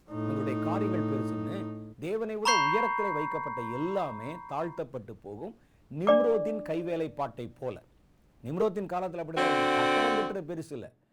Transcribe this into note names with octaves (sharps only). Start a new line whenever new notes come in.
A2 D#4
A#5 B5 C#6 G6 C7
D4 D5 D6
D3 C4 F#4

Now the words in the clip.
எங்களுடைய காரியங்கள் பெருசுன்னு தேவனை விட உயரத்தில் வைக்கப்பட்ட எல்லாமே தாழ்த்தப்பட்டு போகும். நிம்ரோதின் கைவேலைப்பாட்டை போல. நிம்ரோத்தின் காலத்தில் அப்படிதான் இந்த கட்டடம் கட்டுற பெருசு இல்லை.